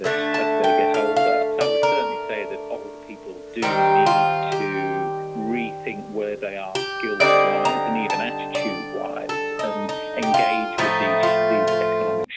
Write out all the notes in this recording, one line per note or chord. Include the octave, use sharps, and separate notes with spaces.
D3 A3 D4
A5
G5
F5
F5
D5
A#4
D#3 G3 C4 D#4 G4
F4
G4
G4
D3 G3 C4 D#4 D5
A#5
A5
D5
A4
D#4
D#4
G4
F4
A2 F3 A3 D#4
F4
F4